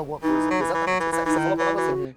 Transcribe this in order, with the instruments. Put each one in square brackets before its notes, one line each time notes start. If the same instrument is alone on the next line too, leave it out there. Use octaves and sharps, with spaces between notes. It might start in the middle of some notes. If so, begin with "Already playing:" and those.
[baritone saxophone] E3 [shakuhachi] D#4
[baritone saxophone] F#3
E3
E3
F#3
E3
E3
[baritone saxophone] E3 [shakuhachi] D#4
[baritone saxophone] D#3 [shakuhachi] E4
[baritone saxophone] E3
[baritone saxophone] E3 [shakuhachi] F#4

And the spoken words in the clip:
alguma coisa. Exatamente. Você falou a palavra certa. Uhum.